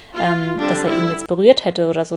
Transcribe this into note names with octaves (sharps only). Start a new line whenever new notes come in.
F4
D3 G3 C4 D4
E4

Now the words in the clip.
ähm, dass er ihn jetzt berührt hätte oder so.